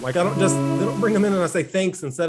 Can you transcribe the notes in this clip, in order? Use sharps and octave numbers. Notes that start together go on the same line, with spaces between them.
C#3 E4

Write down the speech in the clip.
Like I don't just they don't bring them in and I say thanks and set